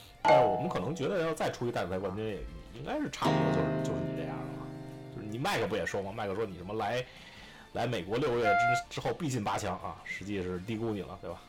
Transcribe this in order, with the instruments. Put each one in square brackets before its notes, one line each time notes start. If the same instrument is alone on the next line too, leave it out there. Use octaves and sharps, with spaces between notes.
[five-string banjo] E3 F#5 [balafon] D#5 A5
[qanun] C3 D#3 G#3 A#3
[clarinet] F5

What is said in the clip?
但是我们可能觉得要再出一大奖赛冠军，也应该是差不多就是就是你这样了。就是你麦克不也说吗？麦克说你什么来来美国六个月之之后必进八强啊，实际是低估你了，对吧？